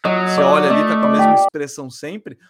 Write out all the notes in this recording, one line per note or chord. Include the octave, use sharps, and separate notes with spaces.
F#3 D#5
D5
A3 D#5
D5
G4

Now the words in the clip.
você olha ali, tá com a mesma expressão sempre.